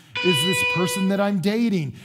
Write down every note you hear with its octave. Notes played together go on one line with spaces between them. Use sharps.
B4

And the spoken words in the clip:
Is this person that I'm dating?